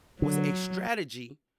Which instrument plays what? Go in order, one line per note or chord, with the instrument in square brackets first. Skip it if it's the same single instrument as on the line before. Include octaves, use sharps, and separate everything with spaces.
[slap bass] D3 [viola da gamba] F#3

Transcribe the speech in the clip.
was a strategy